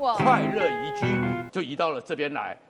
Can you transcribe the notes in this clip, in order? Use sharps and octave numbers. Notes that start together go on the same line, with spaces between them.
D#3 G#3 C4 E4 G4
G#4
E2 B2 G3 B3 F#4
F4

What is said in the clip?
快乐宜居，就移到了这边来。